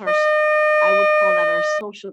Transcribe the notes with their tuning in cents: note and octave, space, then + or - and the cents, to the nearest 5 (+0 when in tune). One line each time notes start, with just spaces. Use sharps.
D#5 -40